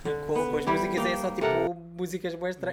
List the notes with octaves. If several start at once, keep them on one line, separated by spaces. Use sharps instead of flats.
D3
B3
G3 E4 G4
A#3 D#4 G5
C3 A4 A#4 F#5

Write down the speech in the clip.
com, com as músicas é só tipo músicas bué estra...